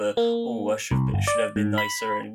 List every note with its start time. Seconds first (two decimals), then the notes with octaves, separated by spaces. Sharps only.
0.17 A#3
0.91 C2
1.14 G1
1.27 D5
1.56 G#2
1.78 B5